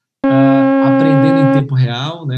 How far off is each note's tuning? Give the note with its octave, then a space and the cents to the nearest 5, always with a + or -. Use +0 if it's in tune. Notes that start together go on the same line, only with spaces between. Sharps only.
C#4 -40